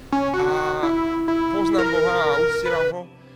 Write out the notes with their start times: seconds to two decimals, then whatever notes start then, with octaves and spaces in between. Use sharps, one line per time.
0.12 C#4
0.34 F#4
0.83 E4
1.28 E4
1.78 A#4
2.65 B4